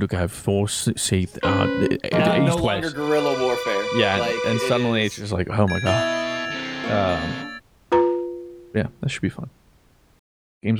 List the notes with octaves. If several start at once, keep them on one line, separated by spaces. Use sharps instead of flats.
C#4 B4 C5
F3 G#3 A#3
B4 D6
G#6 D7
B2 E4 D#5 E5 E6 A6 F7
D3 C4
A#3 C#5 D5
A6
F4 B4 A#5